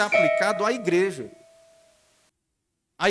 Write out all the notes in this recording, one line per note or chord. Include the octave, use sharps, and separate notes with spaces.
D#5 E5 C#7 D7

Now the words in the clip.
aplicado à igreja. A